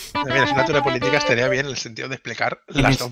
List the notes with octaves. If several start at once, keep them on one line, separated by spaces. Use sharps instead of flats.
D4 B5
E4
B5
D4
G#5
E4 A5
D4
G#5
E4
D4 B4
C5
D5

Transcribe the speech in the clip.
Mira, asignatura de política estaría bien en el sentido de explicar En las el- dos